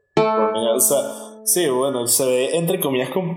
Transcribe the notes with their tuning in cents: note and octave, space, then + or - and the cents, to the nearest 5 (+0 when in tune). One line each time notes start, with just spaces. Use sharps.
A3 -15 A4 +0 G5 -40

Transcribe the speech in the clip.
Mira, o sea, sí, bueno, se ve entre comillas